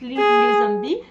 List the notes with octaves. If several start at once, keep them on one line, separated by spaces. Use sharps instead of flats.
G#4